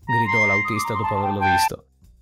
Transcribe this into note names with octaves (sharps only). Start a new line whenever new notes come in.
A#5
C6
D#6
D6
A#5
C6
A5
G5
G5 A5